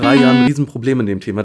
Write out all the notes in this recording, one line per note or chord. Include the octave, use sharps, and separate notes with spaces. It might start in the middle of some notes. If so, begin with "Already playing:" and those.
C#4
B3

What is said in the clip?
drei Jahren ein Riesenproblem in dem Thema.